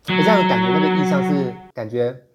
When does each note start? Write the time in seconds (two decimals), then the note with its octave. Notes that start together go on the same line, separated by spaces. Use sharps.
0.09 F#3